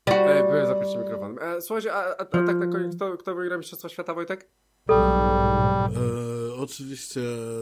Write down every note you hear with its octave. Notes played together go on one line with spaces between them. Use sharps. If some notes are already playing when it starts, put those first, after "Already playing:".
G3 F#4
F3
B1 G#2 G3 A4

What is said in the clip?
E, byłem za pierwszym mikrofonem. E, słuchajcie, a, a, a tak na koniec, kto, kto wygra Mistrzostwa Świata, Wojtek? E, oczywiście